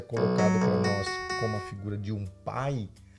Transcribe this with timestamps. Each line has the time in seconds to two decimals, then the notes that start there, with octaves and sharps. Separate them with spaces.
0.17 B1
0.38 F#3
0.62 B1
0.84 F#4
1.06 F#4
1.30 F#4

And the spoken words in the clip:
colocado para nós como a figura de um pai,